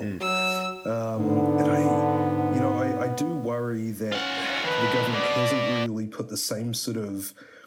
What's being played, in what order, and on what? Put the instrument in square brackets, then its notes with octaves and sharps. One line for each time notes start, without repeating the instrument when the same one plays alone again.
[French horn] F#3 [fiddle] E6
[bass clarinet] G#2 [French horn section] D3 [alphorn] B3
[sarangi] C#4 [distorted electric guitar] F4 F#5
[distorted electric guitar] D#3 F3 [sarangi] B4
[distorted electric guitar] B2 [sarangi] D5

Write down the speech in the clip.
Mm. Um, and I, you know, I, I do worry that the government hasn't really put the same sort of